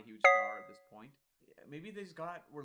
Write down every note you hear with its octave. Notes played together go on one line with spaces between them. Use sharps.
C#5 F#5 D#6 B6 C7